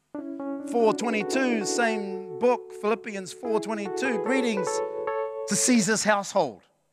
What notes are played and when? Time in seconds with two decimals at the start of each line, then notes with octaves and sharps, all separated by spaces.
0.15 D4
0.18 C#4 E4
0.40 C#4
0.60 D4
0.80 D4 F#4
1.00 G#4 B4
1.20 F#4 A4
1.33 E4
1.41 D4
1.61 F#4 A4
1.82 F#4 A4
3.45 E4 G#4
3.86 F#4 A4
4.05 G#4 B4
4.26 A4 C#5
4.57 B4
4.67 A4 C#5
5.07 A4 C#5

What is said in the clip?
422, same book, Philippians 422. Greetings to Caesar's household.